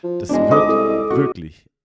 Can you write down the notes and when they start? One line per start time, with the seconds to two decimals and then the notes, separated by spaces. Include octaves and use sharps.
0.04 F3
0.29 E1 G#3 D4
0.51 G#1 A4 D#5 D6
0.67 C2 A4
1.10 A1 F#4